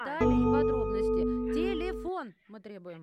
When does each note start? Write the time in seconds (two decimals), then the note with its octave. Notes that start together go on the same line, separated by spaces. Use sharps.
0.21 G1 B3 A4 D#6